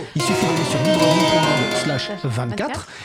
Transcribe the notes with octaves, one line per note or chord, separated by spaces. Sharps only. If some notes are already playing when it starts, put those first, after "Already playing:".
F4
G#2 F#4
E3 E4
E3 D4
G#2 D#4
G#2 D#4
E4
E3 D#4
G#2 E4
D#4
G#3
E2 F4
E2
G#3